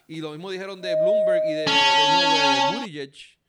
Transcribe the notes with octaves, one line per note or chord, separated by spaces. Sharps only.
D#5
C#4 A5